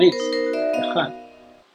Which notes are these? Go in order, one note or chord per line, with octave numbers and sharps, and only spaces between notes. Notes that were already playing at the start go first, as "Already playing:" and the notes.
Already playing: B3
A#4 C5
D#4
A#4 C5
F#4
D5 E5
B3 D#5 F5